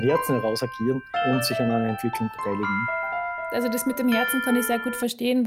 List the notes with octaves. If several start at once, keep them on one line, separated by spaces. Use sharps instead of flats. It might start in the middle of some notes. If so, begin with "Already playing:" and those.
Already playing: G6 D7 F7
B5
C6
F5 E6 A6 E7 G7
D5
E5
F5
G5
A5
C6
B5
C6
B5 D6 F6 C7
E5
G5
F5
E5
E5
D5
B4 F6 A6 D7 G7
A4
B4